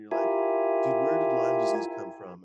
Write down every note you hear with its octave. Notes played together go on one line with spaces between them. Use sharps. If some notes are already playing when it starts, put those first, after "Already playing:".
E4 F4 G4 A#4 E5 G#5